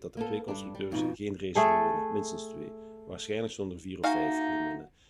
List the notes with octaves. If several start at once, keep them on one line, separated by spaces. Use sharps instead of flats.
A#3 B3 A4
G2 D4
G3
F2 B2 D#4
A3 G#4 A4
A3 A#3 D#4 F#4 F5 G#5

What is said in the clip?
dat er twee constructeurs geen race zullen winnen. Minstens twee. Waarschijnlijk zonder vier of vijf geen winnen.